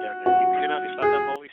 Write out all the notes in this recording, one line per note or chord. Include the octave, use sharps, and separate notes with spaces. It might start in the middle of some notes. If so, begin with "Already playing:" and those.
Already playing: F#4
F#4
G#4